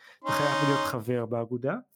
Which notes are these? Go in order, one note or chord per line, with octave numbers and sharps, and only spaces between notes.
C#4 D#4 C6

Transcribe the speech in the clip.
אתה חייב להיות חבר באגודה